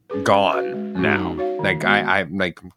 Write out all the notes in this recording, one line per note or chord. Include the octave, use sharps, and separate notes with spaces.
C#4 G#4 B4
C#4
F#4 B4 F5
G#3
C#4 F#4
D#4
F#4 C#5 F5
D#3
G#3 B3 F#4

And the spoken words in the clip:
gone now. Mm. Like I, I like